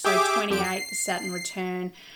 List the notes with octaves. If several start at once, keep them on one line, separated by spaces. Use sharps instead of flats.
G4 G#4 E5 D6
F2 G4 D7
C7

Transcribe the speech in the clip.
So 28, the Saturn return,